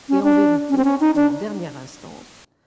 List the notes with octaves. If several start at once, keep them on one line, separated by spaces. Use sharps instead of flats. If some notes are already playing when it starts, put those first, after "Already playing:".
C#4
D4
C#4
C4
C#4
D#4
D4